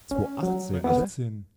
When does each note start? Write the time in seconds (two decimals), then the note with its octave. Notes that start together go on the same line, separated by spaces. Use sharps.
0.11 C#4
0.43 F#3
0.84 B3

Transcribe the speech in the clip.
2018, oder? 2018.